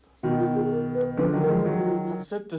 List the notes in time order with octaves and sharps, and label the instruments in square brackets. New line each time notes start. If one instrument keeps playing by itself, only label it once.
[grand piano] B2 D#3 [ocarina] F#4
[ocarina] F4
G#4
A#4
B4
[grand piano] D3 F3 [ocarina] B4
[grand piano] D#3 F#3
[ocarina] A#4
[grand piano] F3 G#3
D#3 F#3
[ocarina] F#4
F4